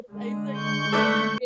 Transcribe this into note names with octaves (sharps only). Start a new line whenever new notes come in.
D3 G#3
C#6 G6
A3 A4 B4 D5